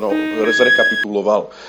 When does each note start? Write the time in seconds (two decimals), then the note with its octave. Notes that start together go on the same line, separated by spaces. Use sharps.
0.10 D#4
0.47 G#6